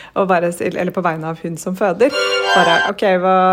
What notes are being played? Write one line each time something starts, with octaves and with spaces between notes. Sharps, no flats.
G4 B4 C5 D5 C#6 F6
F5 G5 A5 B5 C6 G6